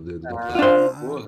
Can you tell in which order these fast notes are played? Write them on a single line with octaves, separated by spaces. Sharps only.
F4 D4 C5